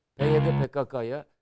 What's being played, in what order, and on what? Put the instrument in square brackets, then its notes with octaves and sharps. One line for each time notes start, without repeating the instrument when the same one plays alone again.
[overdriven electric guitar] C#2